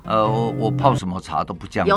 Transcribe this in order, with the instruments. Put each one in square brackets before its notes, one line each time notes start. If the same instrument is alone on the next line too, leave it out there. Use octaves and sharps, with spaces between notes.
[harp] F3
C3 G#3 D4
E2 G#3 F4 F#4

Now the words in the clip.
呃，我我泡什么茶都不降温。